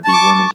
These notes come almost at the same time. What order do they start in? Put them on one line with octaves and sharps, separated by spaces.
A5 C#6 D6